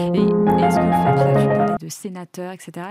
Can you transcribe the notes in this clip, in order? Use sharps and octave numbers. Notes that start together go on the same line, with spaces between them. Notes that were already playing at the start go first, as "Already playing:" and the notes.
Already playing: F3
G#3
F2 G#5
F5
F2 D#5
G#5
C#3 F5
C#5
G#3 D#5
D#5
F5